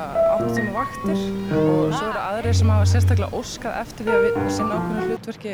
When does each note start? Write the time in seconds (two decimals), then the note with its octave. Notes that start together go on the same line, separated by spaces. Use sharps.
0.15 E5
0.40 A#2
0.57 A#6
0.77 C#6
1.04 G3
1.51 D#3
2.44 F#2
4.07 A#4
4.35 G2
4.59 D6
4.73 F3
4.97 F#4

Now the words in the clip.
8 tíma vaktir og svo eru aðrir sem hafa sérstaklega óskað eftir því að sinna ákveðinu hlutverki